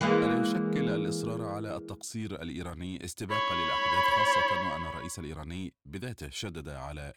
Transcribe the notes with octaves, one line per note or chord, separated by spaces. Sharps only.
E3 G#3 A#3
C#5 B5